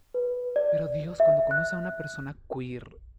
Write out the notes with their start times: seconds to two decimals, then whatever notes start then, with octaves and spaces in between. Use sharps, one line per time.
0.14 B4
0.56 D5
1.20 E5
1.51 F#6